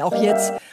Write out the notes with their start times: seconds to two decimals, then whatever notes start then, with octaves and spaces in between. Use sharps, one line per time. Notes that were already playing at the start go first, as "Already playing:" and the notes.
0.11 G3 A#3 D5 F5
0.29 E5 G5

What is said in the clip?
Auch jetzt,